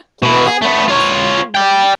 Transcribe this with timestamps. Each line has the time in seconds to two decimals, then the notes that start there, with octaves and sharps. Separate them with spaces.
0.23 B2 E4
0.47 G#4
0.62 A3 B3
0.88 F4 C#5
1.55 D5 G5